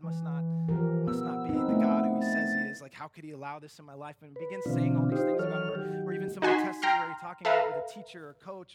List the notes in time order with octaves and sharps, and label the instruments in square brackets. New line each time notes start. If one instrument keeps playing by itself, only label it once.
[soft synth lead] E3
[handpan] F3 G4 A#4
[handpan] B3 [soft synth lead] E6
[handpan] C4 D#4 B4
A3 B3 E4
[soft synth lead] A6
[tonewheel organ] B4
B2 D3 E3 C4 D4 F4
D#4 F4 G4 C5
E3 F#3 A4 C#5 F6
D#3 F#3 G4
[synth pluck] D#4 F#4 G#5 C6 B6
G5 A#5 C6 F6
A4 B4 E5 F5 A#5